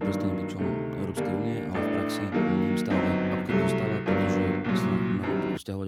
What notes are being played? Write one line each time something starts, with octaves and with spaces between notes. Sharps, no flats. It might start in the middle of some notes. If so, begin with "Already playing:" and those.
G2 D#3 F#3 A#3 D4
D2 C3 D#3 A3
D#2 D3 G3 A#3 D4
A1 A2 A3 D4
D#2 D#3 F#3 A#3
G1 F#2 F#3 C4 D#4
C2 C3 F#3 A3
G1 G2 F#3 A#3 D4
C2 A#2 F#3
G1 F#2 D#3 G3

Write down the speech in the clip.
prestane byť členom Európskej únie, ale v praxi ním stále ako keby zostáva, pretože sa na ňom budú vzťahovať